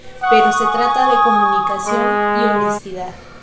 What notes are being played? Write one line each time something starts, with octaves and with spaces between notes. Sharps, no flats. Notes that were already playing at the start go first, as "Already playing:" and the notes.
F#5 C#6 D#6
G#5
G#3